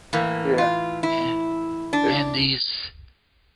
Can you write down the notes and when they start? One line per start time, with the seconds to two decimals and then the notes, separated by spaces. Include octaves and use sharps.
0.13 A2 E3 A#3
0.58 F4
1.03 E4
1.93 D4